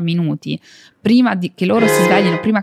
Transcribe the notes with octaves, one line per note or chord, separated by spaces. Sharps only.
D#3 F#3 F4 G#4 B4 C5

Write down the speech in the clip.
minuti prima di, che loro si sveglino, prima